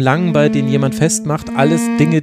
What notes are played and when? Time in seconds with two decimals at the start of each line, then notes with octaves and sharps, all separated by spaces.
0.14 A3
1.44 A#3